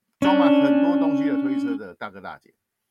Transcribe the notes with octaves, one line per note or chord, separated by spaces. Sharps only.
C#4 D4